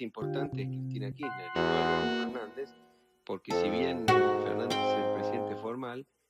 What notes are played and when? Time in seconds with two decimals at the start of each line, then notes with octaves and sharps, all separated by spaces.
0.22 D3 F4 G4
0.53 C3
1.23 F#5 C6
1.56 E2 F#4
2.02 A#3
3.50 F2 A4
4.08 G#2 F#4
4.70 C4 G5